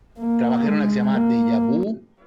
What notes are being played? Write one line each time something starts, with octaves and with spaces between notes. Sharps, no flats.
A#3
G#3
A#3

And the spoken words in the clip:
Trabajé en una que se llamaba Deja Vu.